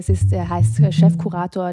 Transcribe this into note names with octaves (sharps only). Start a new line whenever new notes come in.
F#2
G2
A2
D3
E3